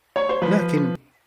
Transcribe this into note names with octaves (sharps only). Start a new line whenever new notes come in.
C#5
C5
F3 B4